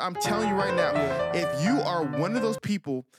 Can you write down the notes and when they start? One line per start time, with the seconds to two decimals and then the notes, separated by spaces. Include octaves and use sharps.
0.15 G#4
0.25 F1 F4
0.42 G#4
0.60 F1 B4
0.69 C5
0.78 D5
0.95 E2 E5
1.11 C5
1.19 D5
1.30 E2
1.42 D5
1.66 D3 F5
2.02 D3
2.13 D5
2.36 D3 C5